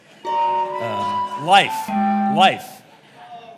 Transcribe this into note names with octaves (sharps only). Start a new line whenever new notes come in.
F#4 D5 A#5 C6
B5
A5
G#3 G5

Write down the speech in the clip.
uh, life life.